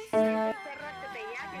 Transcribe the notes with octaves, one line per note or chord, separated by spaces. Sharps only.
A3